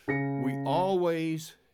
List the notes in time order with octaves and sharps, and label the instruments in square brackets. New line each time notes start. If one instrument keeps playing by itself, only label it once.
[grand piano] C#3 A#6 C#7